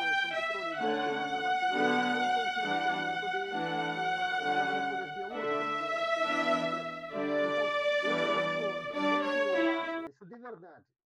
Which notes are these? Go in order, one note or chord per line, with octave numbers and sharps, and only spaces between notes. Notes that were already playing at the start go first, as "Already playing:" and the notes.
Already playing: G5
E5
D3 A3 C#4 F#5
D3 F#3 B3 D4
E3 G3 D4
E3 A3 D4 F#5
D3 G3 C#4
D3 A3 D4 E5
E3 B3 D4
D3 G3 D4 D5
E3 G3 B3 D4
G3 D4 D5
C#5
E4